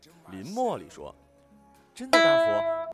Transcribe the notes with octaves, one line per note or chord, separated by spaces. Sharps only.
E4